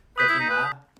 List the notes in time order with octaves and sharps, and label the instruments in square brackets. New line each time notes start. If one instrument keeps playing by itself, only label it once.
[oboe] B4 [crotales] D#6 G6 B6
[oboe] E4
D#4
B4